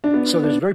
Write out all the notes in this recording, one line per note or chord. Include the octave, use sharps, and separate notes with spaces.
D4
B3
D4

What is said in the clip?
So there's very